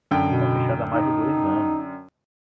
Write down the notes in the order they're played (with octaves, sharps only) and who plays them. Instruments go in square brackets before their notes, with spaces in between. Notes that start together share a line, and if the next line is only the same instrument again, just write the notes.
[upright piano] F#2 D3 G5
[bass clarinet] B2
D#4